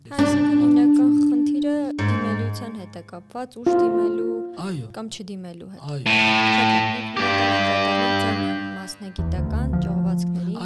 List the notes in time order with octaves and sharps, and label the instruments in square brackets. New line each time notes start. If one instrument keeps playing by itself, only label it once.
[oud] D4
G#2
[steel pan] F4
[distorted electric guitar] A2
[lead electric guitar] G2 G4
[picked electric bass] E2
D2
F3